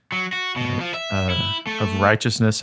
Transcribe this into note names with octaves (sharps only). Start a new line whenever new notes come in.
F#3
F#4
B2
F3
E5
E4
A3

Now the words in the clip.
right? Uh, of righteousness